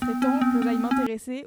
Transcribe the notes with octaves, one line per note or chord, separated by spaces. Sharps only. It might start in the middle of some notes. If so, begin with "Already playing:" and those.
B3
C4
B3
B3
C4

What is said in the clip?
serait temps que j'aille m'intéresser